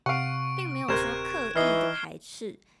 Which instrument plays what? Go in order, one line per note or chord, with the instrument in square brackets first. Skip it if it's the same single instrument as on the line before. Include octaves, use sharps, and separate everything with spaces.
[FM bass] C3 [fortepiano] F5 F#5 [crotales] C#6 D7
[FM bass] D1 [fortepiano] C3 A#4 C5 [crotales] F#6 G#6 E7
[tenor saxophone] E3 [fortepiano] D#4 D#5 [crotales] F6 C7 G7